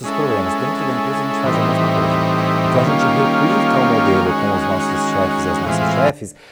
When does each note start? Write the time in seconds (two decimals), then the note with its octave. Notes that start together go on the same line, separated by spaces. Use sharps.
0.04 G#3 C#4 E4 A4
1.44 A2 E3 G3 C4 D#4
2.84 D#3 G3 A#3 C#4 F4
4.25 D#3 G#3 C#4 F#4
5.65 A2 E3 G#3 C4 F4